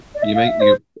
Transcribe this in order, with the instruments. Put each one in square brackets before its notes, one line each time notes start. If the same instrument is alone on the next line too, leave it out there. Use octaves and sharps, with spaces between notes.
[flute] D5
E5
F5
E5
C5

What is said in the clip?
you make you